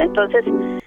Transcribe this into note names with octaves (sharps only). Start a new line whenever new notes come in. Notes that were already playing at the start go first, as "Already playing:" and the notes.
Already playing: G3 B3 D4 F#4
G3 B3 D4 F#4